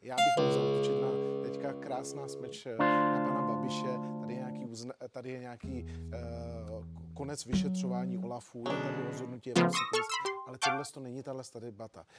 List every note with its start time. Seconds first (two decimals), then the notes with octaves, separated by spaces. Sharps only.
0.18 F5
0.37 C#2
2.79 D2 D4 F4 C5
5.64 E2
7.53 F#3
8.66 F#2 B2 D3 E3 F#3 C#4 D4 G#4
9.56 C#3 F3 A3 B3 F4
9.73 C6 C#6 D#6 E6 A#6
9.93 A4 C#6 F6
10.09 B5 C6 E6
10.25 G4 C6
10.62 F5 F#5 A5 C#6 D6 G6